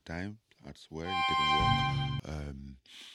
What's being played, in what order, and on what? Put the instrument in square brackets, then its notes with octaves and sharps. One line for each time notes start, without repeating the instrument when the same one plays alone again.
[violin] G5 C6
[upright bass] C#2 A#2